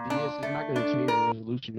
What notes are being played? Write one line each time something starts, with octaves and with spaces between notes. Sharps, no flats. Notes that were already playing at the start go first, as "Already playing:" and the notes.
Already playing: A#2
D4
A3
D4
A#4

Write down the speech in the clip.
DS, it's not going to change the resolution